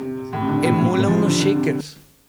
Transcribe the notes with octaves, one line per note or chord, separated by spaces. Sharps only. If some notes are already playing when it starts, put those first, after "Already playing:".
Already playing: C3
A2
C3
D3
A2
A2
C3
F3
D3
D3
C3